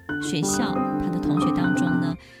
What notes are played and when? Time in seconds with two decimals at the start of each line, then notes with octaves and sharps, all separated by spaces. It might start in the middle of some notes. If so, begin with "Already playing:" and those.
0.09 D3 F#6
0.25 D3
0.42 G3
0.49 D#6
0.54 F#6
0.59 C4
0.75 C4 D#6
0.92 D3
1.08 D3
1.25 D3
1.37 D#6
1.42 C4 D6
1.58 C3
1.64 F#6
1.75 C4
1.87 C3 F#6